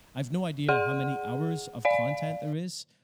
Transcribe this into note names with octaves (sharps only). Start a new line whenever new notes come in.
G#4 F#5
D5 F5